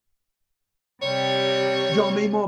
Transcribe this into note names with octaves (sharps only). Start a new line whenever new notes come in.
C3 G3 C#5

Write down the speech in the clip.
جامعه ما